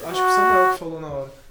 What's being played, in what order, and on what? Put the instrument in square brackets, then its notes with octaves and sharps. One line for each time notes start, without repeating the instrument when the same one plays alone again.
[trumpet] F#4